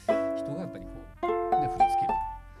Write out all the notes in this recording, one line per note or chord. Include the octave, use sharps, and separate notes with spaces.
C#4 E4 G4 B4 E5
F4 F5
A4
F#5
G5
A5